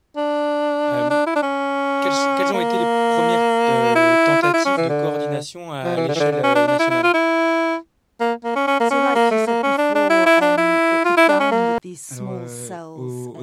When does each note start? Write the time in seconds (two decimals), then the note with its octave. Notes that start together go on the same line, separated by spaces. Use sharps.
0.16 D4
1.10 D4
1.27 E4
1.36 D4
1.43 C#4
2.54 A#3
3.95 E4
4.42 F4
4.54 E4
4.65 C#4
4.77 E3
4.89 D3
5.84 F3
5.97 E3
6.08 D3
6.16 E3
6.20 D3
6.32 D3
6.43 C#4
6.56 D4
6.68 D4
6.79 E4
6.90 E4
7.03 F4
7.14 E4
8.20 A#3
8.44 A#3
8.56 C#4
8.67 C#4
8.80 A#3
8.91 C#4
9.15 A#3
9.31 A3
9.47 A#3
9.63 C#4
9.78 D4
9.95 D4
10.10 E4
10.26 E4
10.41 D4
10.58 E4
11.05 F4
11.17 E4
11.29 D4
11.40 C#4
11.52 A#3